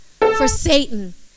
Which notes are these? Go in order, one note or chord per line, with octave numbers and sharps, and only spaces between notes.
A4